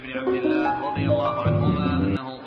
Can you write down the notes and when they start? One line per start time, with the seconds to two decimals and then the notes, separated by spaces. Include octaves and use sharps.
0.14 C4
0.27 F#4
0.44 D#4
0.65 G#5
0.96 A1
1.09 D5
1.25 D6
1.45 D#1
1.67 F#3
1.85 F2
1.99 G2